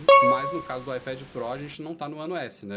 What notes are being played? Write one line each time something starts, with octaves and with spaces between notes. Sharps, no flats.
C#5 C#6